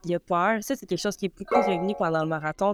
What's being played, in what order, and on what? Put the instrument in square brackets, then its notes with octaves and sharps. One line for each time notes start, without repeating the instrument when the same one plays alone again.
[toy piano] G4 A#4 C#5 F5 F#5 G#5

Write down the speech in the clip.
il a peur. Ça, c'est quelque chose qui est beaucoup revenu pendant le marathon.